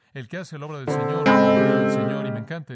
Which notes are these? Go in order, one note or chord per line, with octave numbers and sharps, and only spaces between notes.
D3 C4 A4
C#2 G#3 C4 G#5 B5
C#3 G4